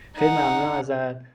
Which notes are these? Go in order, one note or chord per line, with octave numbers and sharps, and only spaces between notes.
D#4 F#5